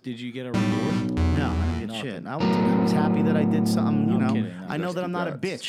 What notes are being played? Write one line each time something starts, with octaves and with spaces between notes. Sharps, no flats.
B1 A2 G3
E2
A2 F#3 B3 A#4